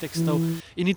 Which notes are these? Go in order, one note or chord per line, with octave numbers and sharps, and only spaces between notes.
E3